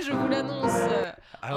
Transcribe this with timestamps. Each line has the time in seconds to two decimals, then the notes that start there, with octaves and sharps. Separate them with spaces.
0.11 C2 C3 D#3
0.63 G1 G2 F3 A#4